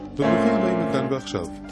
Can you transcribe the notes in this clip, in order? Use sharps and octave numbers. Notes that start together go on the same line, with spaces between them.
A#2 A3 A#3 C4 C#4